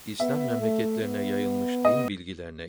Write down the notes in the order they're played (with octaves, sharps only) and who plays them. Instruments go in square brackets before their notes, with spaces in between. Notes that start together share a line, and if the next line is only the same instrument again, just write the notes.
[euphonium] B3 [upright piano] E5
[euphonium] A3
B3
[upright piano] D#5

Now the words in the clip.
İslam memleketlerine yayılmış din bilgilerine